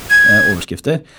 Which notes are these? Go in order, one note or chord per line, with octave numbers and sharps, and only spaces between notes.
G#6